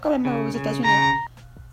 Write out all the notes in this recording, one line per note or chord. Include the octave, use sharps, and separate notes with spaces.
C#3
C#3
C#3 A#5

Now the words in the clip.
quand même euh, aux États-Unis. hein.